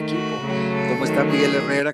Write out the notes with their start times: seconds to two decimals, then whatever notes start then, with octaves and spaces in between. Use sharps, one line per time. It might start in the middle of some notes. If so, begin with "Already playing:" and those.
Already playing: D#3 A3
0.11 F#4
0.41 C#3 F#3 A3
0.71 A4
1.00 D#3 F#3 A3
1.30 G#4